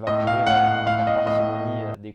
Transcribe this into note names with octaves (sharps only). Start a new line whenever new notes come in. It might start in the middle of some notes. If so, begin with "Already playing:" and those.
A2 D#5
F5
A2 F#5
F#5
A2 F5
D#5
A2 D#5